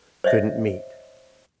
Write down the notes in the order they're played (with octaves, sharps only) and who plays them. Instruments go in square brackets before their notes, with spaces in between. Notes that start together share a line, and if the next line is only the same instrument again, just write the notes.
[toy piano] C5 C#5 D#5 E5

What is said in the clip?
couldn't meet.